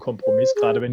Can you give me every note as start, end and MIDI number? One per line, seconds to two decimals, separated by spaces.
0.23 0.51 72
0.56 0.78 68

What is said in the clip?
Kompromiss, gerade wenn